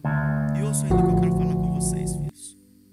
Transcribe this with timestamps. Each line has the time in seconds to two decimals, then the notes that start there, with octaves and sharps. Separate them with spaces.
0.05 D2
0.89 A1 F3 F#4